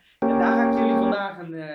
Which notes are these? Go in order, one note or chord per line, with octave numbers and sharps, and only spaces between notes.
A#3 C#4 G4